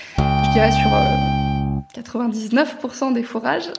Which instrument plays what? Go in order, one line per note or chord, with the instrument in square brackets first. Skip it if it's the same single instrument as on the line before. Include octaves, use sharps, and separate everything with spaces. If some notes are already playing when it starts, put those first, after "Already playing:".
[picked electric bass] C#2 [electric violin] G5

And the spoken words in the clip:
Je dirais sur 99% euh, des fourrages.